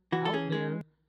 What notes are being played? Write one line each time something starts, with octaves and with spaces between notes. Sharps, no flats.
E3 F#4
A4
C#4 G#4
G#3 G#4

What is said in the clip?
out there,